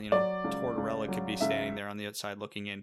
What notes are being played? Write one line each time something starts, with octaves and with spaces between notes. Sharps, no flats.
F#3 D5
C#2
C#2
F#3
C#2 E5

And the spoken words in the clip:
You know, Tortorella could be standing there on the outside looking in.